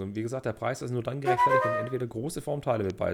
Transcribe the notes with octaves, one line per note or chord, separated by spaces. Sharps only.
F#4
B5
C5
D#5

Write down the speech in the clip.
Und wie gesagt, der Preis ist nur dann gerechtfertigt, wenn entweder große Formteile mit bei